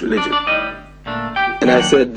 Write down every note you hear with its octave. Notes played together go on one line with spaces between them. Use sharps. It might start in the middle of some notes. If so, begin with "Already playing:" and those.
D4 D5
D4 D5
A2 G3 D4 D#4 D#5
A#2 A3 D4
G4 G5
D#3 F#3 A#3 D4 G5
F#5